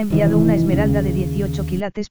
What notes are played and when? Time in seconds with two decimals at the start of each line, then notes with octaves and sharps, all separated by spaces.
0.10 F1 D#3 E3
0.72 D#2 C#3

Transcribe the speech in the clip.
enviado una esmeralda de 18 quilates